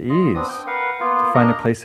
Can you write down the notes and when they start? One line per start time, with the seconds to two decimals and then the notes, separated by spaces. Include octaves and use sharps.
0.09 F4 D#5
0.35 B3 C4 D4 D#6
0.49 G5
0.67 A#4 B4 F5 F#5
1.00 A#3 B3 F4
1.35 D4 A#4 D#5 A#5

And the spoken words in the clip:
ease, to find a place